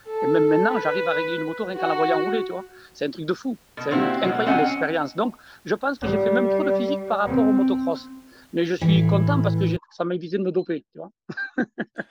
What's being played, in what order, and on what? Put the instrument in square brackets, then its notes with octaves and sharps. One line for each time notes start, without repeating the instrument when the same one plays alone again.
[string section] A4
B4
F#4
[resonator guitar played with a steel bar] B2
A#2 C4 E4 F#4 G4
B2 F#3 G#3
C4 C#4 D#5 F#5 G#5
[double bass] G3
C4
[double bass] A2 [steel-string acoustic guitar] E3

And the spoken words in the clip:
et même maintenant, j'arrive à régler une moto rien qu'en la voyant rouler, tu vois. C'est un truc de fou. C'est incroyable expérience. Donc, je pense que j'ai fait même trop de physique par rapport au motocross. Mais je suis content parce que ça m'a évité de me doper, tu vois.